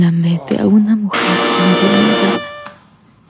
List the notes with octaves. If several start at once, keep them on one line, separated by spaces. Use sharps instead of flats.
B1 A#2 D5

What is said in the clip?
la mete a una mujer como de mi edad.